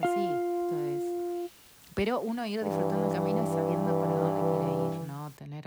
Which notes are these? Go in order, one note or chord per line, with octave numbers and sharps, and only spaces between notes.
F4 F5
G2 E3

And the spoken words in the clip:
así. Esto es. Pero uno ir disfrutando el camino y sabiendo para dónde quiere ir, ¿no? Tener